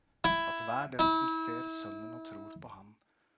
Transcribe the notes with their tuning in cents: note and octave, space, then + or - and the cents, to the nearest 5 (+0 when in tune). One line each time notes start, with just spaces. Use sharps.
E4 +10
E4 -30